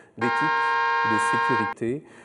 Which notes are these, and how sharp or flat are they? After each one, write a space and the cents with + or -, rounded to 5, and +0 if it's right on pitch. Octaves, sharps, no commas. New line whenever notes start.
A#4 +0 G5 +45 C6 +30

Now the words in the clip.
d'éthique, de sécurité